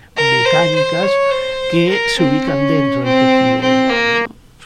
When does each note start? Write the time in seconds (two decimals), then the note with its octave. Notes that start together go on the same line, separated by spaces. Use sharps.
0.17 A#4
0.46 C5
0.75 C5
1.03 C#5
1.31 C5
1.89 A#4
2.18 C4
2.47 C#4
3.04 C4
3.61 C4
3.90 A#3